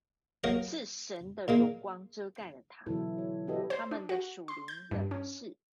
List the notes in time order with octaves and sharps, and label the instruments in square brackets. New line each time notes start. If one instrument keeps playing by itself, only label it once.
[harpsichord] F#3 A#3 A#4 D#5
A#2 G#3 A#3
[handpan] B2 D3 E3 F#3 E4 A4
C#5
D4 F#4 G4 A4 B4 D#5
[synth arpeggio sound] C5
D4
F#4
C6
G6
G2
C#4